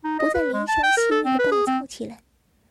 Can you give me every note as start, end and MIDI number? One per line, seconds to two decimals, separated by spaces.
0.04 0.18 63
0.19 0.34 75
0.34 0.53 71
0.53 0.62 56
0.68 0.80 81
0.83 0.95 79
0.97 1.07 70
1.11 1.20 69
1.25 1.37 60
1.39 1.48 71
1.51 1.63 68
1.67 1.78 60